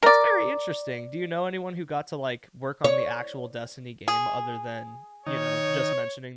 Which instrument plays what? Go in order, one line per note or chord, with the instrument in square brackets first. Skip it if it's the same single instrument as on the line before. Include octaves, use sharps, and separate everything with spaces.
[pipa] A#4 D5
[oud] C#5
[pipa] G#4
[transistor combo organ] D#3 D#4 [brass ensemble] C#5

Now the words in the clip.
that's very interesting. Do you know anyone who got to like work on the actual Destiny game other than you know just mentioning